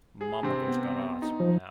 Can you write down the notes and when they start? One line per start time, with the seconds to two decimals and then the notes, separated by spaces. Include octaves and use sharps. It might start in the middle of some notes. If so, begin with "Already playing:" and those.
0.21 G#4
0.43 C3 C4
0.68 B3
1.22 D#4
1.40 F3